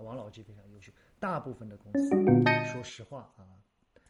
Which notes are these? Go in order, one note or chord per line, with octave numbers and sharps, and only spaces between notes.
C#4
G3 D4 F#4
A#2 D3 B3 F4 F#4
D#5 A5 G6 A#6 C#7 D#7